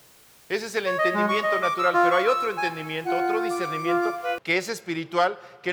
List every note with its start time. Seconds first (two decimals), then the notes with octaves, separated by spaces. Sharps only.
0.86 C#5
0.98 D#5
1.14 G#3
1.29 C#6
1.43 D#5
1.63 D6
1.79 E6
1.94 F4
2.11 C#6
2.27 E6
2.57 G#5
3.04 F4 F#5
3.50 D6
3.85 F4
4.00 D6
4.22 B4 F5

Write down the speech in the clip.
Ese es el entendimiento natural, pero hay otro entendimiento, otro discernimiento que es espiritual, que